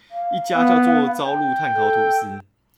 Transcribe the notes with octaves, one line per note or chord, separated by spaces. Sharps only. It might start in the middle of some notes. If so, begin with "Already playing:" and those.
F5
B3
G5
A4